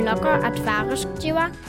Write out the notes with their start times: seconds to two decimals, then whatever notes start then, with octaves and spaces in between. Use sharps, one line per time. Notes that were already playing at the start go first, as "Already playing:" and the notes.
Already playing: G2 F#3 B4
0.11 F#3
0.25 C#5
0.33 D3 B4
0.56 D2
0.78 C#2 G4
1.01 F#3
1.24 C#2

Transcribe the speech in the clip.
loko a twaryż dzieła,